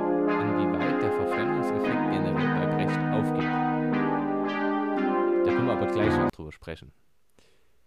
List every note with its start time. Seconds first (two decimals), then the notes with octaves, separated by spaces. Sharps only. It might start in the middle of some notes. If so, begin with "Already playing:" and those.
Already playing: F3 G#3 D4 F4 G#4
0.27 F3 G#3 D4 F4 G#4
0.79 G#3 C4 F4 G#4
1.31 G#3 C4 F4 G#4
1.83 D#3 G#3 B3 D#4
2.35 D#3 G#3 B3 D#4
2.87 D#3 B3 D#4
3.39 D#3 B3 D#4
3.92 G#3 D4 G4
4.43 G#3 D4 G4
4.96 G3 C4 F4
5.48 G3 C4 F4
5.99 F2 D3 G#3 B3 D#4